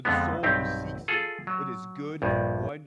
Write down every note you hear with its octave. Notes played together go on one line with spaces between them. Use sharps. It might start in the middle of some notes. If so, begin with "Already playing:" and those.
F2 D3 G#3 B3
B1 G2 C4 G4
F4 G#4 A4
F#3
A#1 G2